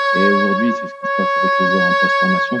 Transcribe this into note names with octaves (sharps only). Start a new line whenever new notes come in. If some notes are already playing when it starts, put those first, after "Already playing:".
Already playing: C#5
C#5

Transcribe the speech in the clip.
Et aujourd'hui, c'est ce qui se passe avec les joueurs en post-formation.